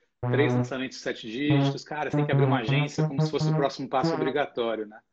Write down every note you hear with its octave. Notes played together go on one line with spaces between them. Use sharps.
B2
C#3
D3
C#3
C3
C#3
D3
D#3
D#3
D#3
E3
D#3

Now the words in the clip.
três lançamentos de sete dígitos, cara, você tem que abrir uma agência como se fosse o próximo passo obrigatório, né?